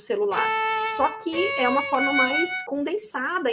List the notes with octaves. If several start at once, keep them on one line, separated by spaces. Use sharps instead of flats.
A4
C#5
F#5